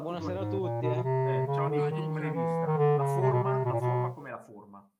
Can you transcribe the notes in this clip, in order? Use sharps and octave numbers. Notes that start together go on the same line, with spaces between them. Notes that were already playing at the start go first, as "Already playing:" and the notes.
G2
G#2
A#2
B2
B2
C3
C#3
D3
D#3
D#3
E3
D#3
D3
C#3
C3
B2
C3
B2
A#2
B2